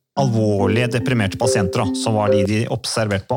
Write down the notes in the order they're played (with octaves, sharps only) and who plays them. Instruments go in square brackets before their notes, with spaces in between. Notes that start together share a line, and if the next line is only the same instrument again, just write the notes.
[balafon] G3
B3 F4 A4
C4
G4 C5
C4
G4 C5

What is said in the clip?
alvorlige deprimerte pasienter, da, som var de de observerte på.